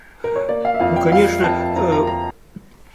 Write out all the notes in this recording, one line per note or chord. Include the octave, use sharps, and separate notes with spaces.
A#4
C#5
A#3 D5
F5
E5
F2 F5
G5
F2 F5
F2 A5
F2 A#5
A#5
A#5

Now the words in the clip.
Ну, конечно, э,